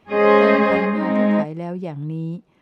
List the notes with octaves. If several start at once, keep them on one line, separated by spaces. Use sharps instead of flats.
G#3 C#4 G#4 C5 D#5
G#3 C4 D#4